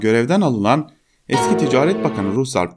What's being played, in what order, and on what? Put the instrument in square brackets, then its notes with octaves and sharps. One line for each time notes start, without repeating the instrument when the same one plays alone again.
[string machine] A2 A3 [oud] F#4 A#4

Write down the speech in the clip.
görevden alınan eski Ticaret Bakanı Ruslar